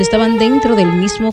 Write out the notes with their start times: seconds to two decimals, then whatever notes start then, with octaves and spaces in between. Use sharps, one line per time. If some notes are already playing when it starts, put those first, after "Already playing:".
Already playing: A#4
0.38 A4
0.84 G#4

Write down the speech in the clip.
estaban dentro del mismo